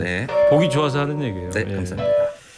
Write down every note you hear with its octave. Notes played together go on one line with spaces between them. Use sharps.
F#3 A#4 D5
B4 D5 E5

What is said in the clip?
네. 보기 좋아서 하는 얘기예요. 네, 예. 감사합니다.